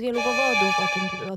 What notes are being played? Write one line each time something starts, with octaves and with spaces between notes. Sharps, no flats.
D5 G#5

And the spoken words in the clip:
wielu powodów, o tym, o